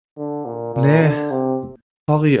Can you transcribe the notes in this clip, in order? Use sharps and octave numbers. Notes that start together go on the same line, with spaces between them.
D3
A#2
A#2
D3
C3